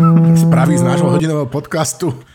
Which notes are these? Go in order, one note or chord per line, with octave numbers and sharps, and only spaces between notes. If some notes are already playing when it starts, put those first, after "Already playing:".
Already playing: E3
F3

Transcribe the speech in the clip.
Spraví z nášho hodinového podcastu